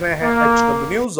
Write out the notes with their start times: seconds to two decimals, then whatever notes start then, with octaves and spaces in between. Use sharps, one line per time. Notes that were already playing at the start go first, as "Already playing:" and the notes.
0.21 A#3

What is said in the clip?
रहे हैं एच डब्ल्यू न्यूज़